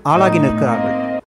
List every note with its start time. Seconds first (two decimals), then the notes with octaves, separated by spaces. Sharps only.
0.13 A2 D3 B3 D#4
0.63 A#3 C4 D#5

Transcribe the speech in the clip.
ஆளாகி நிற்கிறார்கள்.